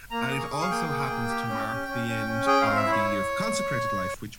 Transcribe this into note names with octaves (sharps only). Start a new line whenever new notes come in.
A#3 A#5
G#4
C#6
G#4
F5
A#3 G5
G#4
G5
A#3
G4
C#4
C#4
C#4
C#4
C#4
G#4 G5
C4 F5
E5
E4
C#5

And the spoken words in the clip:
and it also happens to mark the end of the year for consecrated life, which